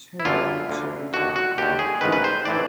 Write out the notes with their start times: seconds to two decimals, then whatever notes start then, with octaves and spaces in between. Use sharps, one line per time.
0.20 E4
0.25 G1 F#2 D3 F4
0.69 D2 D3
1.13 D#2 D3 F#4
1.36 F#4
1.58 D#2 D3 G4
1.79 G#4
2.01 A1 G#2 D#3 B4
2.12 B4
2.24 C5
2.45 A2 E3 D5